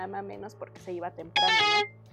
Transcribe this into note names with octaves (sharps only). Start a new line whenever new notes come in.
G#5
A4
G#4